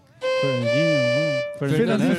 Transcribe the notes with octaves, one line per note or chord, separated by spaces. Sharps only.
C5
D5